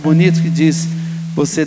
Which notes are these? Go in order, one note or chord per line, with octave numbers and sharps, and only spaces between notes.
E3